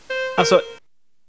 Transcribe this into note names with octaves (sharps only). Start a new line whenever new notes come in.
C5
A#4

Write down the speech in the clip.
alltså,